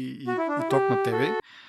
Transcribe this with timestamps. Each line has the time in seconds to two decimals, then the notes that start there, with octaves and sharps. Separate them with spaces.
0.27 F#4
0.38 E4
0.48 D4
0.59 E4
0.70 G4
1.12 F#4 A4